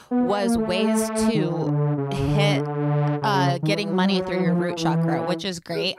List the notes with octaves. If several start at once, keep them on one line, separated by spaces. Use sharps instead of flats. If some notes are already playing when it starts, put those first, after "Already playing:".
B3
A#3
A3
D#3
D3
C#3
D3
C#3
D3
C#3
D#3
E3
E3
F#3
G3
F#3
F3
E3